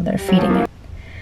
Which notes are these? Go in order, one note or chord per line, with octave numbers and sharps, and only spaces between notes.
G3
F#3
F3
E3 A#3